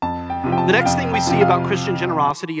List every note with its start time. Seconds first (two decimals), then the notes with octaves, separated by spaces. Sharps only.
0.02 F2 A5
0.30 G5
0.44 C3 F3
0.52 G5
0.58 A5
0.81 F5
0.85 F2 G5
1.14 G5
1.27 C3 F3 G5
1.41 F5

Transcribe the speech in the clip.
The next thing we see about Christian generosity